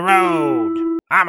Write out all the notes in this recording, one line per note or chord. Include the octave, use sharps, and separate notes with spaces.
F4
E4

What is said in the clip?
road. I'm